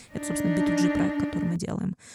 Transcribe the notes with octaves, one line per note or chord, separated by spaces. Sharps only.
D4 D#4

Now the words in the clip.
Это, собственно, B2G проект, который мы делаем.